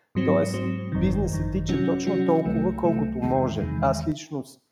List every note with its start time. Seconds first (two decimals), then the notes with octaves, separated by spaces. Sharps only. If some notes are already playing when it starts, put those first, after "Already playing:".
0.15 G#2 F#3 C4
0.54 G#2 F#3 C4
0.92 G#1 F#2 D#3
1.30 G#1 F#2 D#3
1.69 C3 F#3 C#4 F#4
2.07 C3 F#3 C#4 F#4
2.45 C2 C3 F#3 A3
2.84 C2 C3 F#3 A3
3.22 E2 C3 D#3 G#3
3.60 E2 C3 D#3 G#3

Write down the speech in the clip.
Тоест, бизнесът тича точно толкова, колкото може. Аз лично